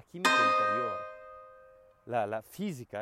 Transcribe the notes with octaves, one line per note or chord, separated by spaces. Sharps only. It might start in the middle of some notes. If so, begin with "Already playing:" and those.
C5 D#5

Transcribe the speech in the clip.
chimica interiore. La, la, fisica